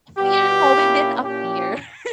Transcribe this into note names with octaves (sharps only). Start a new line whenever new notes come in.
B2 G3 B3 G4
A#2 A#3 C#4 E4
A#2 A#3 C#4 E4 G4